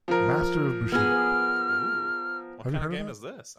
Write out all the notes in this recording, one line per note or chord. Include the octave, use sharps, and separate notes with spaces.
F3 A#4
B3 G#4 F6